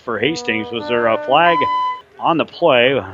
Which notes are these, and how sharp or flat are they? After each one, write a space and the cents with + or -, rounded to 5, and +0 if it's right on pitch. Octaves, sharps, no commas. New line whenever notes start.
B3 -30
D4 +30
B5 +30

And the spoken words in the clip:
for Hastings. Was there a flag on the play.